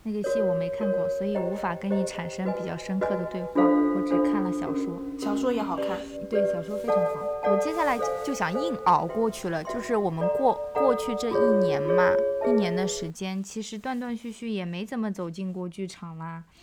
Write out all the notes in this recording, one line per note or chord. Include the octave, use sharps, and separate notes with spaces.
F#4 A#4 C#5
F#4 A#4 C#5
G4 C5 D#5 G5 A#5
G4 C5 D#5 G5 A#5
F#4 B4 D#5 G#5
F#4 B4 D#5 G#5
D4 F4 A4 C5 F5
D4 F4 A4 C5 F5
C#4 F#4 A#4
C#4 F#4 A#4
G4 B4 D5
G4 B4 D5
A4 D5 F#5 A5
A4 D5 F#5 A5
A4 C5 F5 G#5
A4 C5 F5 G#5
F#4 B4 E5 G5 C6
F#4 B4 E5 G5 C6
A4 D5 F#5 A#5
A4 D5 F#5 A#5
F4 G#4 C#5
F4 G#4 C#5
G#4 B4 E5 A5